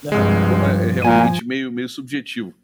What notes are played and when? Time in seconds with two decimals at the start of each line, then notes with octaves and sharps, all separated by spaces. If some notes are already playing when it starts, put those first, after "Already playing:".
0.12 C2 G2 F3 G#3
1.02 A#2 F3 G#5 D#7